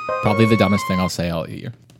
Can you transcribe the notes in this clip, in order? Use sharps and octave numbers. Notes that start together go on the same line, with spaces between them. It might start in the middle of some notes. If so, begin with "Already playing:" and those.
Already playing: D#6
C5 D#5
A#4 C#5 C#6
C6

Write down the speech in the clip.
Probably the dumbest thing I'll say all year.